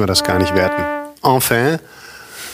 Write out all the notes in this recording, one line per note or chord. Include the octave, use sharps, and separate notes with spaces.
D4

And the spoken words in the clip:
wir das gar nicht werten. Enfin.